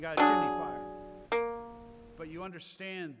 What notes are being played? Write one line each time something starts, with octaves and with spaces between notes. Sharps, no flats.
F#3 D4 G#4
A#3